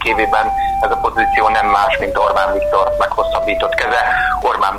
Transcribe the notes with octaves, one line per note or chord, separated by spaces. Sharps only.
A5
G5
G5
E5
C#5
C#5
D5
E5
F#5